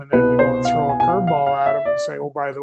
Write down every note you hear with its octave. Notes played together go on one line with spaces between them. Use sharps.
C2 B2 B3 B4
C5
F5
G#5
G#5
F5
F5
F5
E5
D5